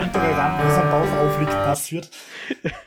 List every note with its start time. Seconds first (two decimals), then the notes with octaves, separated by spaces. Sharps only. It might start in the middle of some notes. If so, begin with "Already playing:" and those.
Already playing: A#3
0.14 F#2
0.59 D3
1.03 G3
1.47 G2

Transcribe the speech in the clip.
untere Rand, wo es am Bauch aufliegt, nass wird.